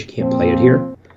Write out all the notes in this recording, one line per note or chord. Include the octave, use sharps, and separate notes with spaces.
A#2 F3 C4